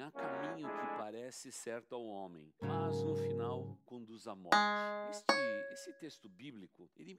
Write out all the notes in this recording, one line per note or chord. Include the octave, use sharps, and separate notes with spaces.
C2 F#2 A#2 A#3 C#4
F2 G#3 A3 D4 E4 G#4
G#2 C#3 F#3 A#4
G#3
C#5